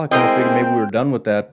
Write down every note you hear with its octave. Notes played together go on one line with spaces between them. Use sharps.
G#3 A3 C4 E4 A#4 C5 D#5 G5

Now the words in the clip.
I kind of figured maybe we were done with that.